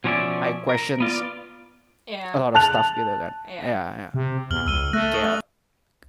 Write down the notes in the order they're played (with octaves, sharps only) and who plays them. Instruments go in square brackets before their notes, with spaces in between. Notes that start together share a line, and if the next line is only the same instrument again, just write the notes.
[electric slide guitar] B2 F3 C#4 A#4 D5 E5
A#4
B3 F4 D5
[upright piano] A5 F#6 F7
[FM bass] C3
[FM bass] E2 [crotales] F6 F#7 G7
[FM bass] C#2 [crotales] E6 D#7 G7
[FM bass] A3 [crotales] E6 F#6 A#6
[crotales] C#6 D#6 F#7